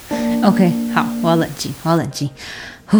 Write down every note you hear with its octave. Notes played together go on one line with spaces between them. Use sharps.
A#3 D4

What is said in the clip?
，OK，好，我要冷静，我要冷静。